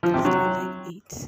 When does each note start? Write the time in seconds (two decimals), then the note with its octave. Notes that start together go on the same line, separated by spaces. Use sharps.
0.03 F3
0.14 C3
0.25 F#3